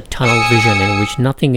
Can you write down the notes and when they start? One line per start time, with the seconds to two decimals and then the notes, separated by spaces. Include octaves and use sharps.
0.24 G#5 D#6 E6 C#7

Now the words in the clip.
tunnel vision in which nothing